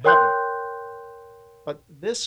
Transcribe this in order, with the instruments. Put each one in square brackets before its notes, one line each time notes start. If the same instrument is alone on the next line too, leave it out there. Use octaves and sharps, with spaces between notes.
[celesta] A#4 C#5 G5 C6 F#6 G6